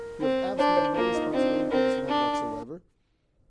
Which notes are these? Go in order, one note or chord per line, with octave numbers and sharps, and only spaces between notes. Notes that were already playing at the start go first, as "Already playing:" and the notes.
Already playing: A#4
C4
D4 C5
C5
A#3 F4
D#4
C4 D4
C4 A#4
D4